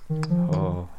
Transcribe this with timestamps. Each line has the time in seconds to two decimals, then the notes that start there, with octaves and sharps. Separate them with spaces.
0.09 D#3
0.30 F3
0.51 D#3